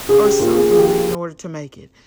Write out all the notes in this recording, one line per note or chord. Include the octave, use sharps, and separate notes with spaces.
C#3 G#4
G4
D#2 F4
G#4
F3 G#4
G4
G#4